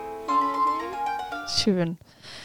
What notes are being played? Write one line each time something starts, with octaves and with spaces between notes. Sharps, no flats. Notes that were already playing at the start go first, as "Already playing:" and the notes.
Already playing: A3 C4 E4 G#4
C#4 F4 A4 C6
B5
C6
C6
A#3 C#4 F4 A#5
G#5
G5
F#5
D4 G4 F5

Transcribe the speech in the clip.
Mhm. Schön.